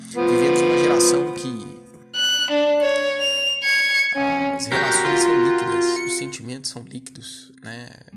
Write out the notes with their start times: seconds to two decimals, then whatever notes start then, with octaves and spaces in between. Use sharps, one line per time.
0.16 F3 B3
2.16 F#6
2.51 D4
2.81 C#5
3.20 F7
3.64 G#6 C#7
4.16 C#4
4.72 F#4 G4 A#4 G6
5.05 F4
5.96 C#7